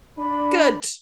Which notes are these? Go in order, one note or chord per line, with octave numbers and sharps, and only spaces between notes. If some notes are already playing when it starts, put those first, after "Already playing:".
D4 B5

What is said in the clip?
Good.